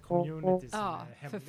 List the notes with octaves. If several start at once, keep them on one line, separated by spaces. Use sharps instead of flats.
F3
F#3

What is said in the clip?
community som Ja, är för hemligt.